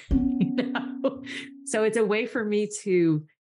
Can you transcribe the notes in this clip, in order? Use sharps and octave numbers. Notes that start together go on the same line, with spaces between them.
B3 C#4